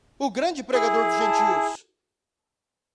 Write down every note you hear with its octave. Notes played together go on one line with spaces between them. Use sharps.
E4 G#4
A5